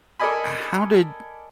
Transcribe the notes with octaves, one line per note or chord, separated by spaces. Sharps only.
A4 A#4 D5 D#5 G#5 B5